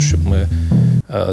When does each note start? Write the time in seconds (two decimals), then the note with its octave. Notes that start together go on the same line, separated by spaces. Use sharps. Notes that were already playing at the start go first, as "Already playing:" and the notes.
Already playing: D3
0.10 E2
0.30 E2
0.51 E2
0.71 B2 E3 G3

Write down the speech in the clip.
що ми е,